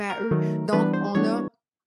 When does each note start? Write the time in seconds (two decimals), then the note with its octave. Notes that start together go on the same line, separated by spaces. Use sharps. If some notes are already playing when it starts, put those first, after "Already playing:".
0.10 A#4
0.31 D#3 F#3 A3
0.73 E3 G3 B3 D4 B4
0.93 C5
1.15 E3 G3 B3 D4 C#5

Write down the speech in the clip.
à eux. Donc, on a